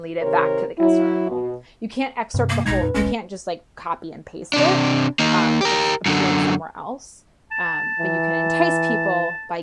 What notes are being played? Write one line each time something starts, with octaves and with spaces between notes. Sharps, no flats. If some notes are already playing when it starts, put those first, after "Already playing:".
C3 D#3 A#4 C5 C#5
F#3 E4
B2
G2 C3
A#3
A#1 B2 G#3 D#4 G#6 A#6
F2 A#2 B4
D#1 B1 G#3 C#4
C3 D4
D#3 A#3
G4 A#4
F#2 D3
A5
E3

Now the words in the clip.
lead it back to the guest article. You can't excerpt the whole, you can't just like copy and paste it um, if it's appearing somewhere else. Um, but you can entice people by